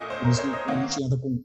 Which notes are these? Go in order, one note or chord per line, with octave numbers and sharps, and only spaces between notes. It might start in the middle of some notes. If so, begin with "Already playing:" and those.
Already playing: A#2 A3 C#4 D#5
C5
A#4
C5
C#5
D#5
D#3 A#3 C#4 F#5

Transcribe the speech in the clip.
Por isso que quando a gente entra com